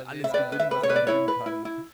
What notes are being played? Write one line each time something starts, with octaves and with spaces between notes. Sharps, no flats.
E5
B4 D5
B4
E5
B4
C#5
B4
D5
E4 C#5
B4
E4
E4